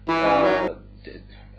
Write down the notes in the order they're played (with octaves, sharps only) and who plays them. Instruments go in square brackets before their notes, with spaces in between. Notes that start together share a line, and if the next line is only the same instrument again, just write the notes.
[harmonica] E3 [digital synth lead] E4
[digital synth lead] C#4
[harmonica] F#3 [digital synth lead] D#4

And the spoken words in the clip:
äh,